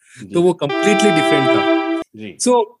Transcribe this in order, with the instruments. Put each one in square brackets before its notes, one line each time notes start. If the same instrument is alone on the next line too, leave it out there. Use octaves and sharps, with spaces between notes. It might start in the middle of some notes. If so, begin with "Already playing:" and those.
[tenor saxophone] E4 [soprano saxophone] G4